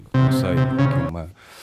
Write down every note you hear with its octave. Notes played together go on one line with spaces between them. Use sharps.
C3
C3
C#3